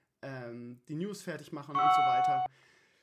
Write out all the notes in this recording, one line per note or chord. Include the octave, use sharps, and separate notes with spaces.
F#5 C#6 E6